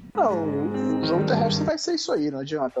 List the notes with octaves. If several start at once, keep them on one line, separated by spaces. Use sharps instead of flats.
G#2
G#2
G#3
G#3
C4
G#3
D#3
G3
G2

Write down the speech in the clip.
Não, o, o jogo terrestre vai ser isso aí, não adianta.